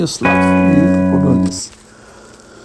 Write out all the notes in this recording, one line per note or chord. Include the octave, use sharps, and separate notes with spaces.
F#2 C#4 B4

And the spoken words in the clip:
o slav, e o cordonês.